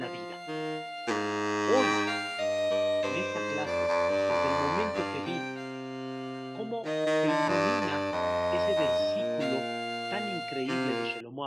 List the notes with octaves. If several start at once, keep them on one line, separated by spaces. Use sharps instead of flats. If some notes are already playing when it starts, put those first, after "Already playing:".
Already playing: F3 F5
D#3
A#2
G#2
G5
F5
G2 D#5
G2
G2 C5
G#2
F2 D5
F2
G2
F2
G2 F5
C3 G5
F5
D#3 D#5
D#3
D3
G2 D5
G2
F2 D#5
F2
G2
A#2
F5
C3 F5
A#2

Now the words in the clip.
la vida. Hoy, en esta clase, desde el momento que vi cómo te ilumina ese versículo tan increíble de Shelomo